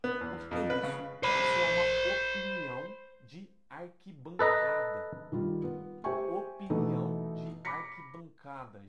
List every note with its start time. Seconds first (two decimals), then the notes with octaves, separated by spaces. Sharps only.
0.04 B3
0.21 E2
0.51 F2
0.70 B4
0.83 C#3
1.23 C5 B5
4.39 A4 B4 D#5 A#5
5.32 D#3 G3 F4
5.64 B3
6.04 G4 C5 E5 G5 G#5 C#6
6.70 B2 E3 A3 B3 D#4 E4
7.65 B5 D6 A#6 B6 C#7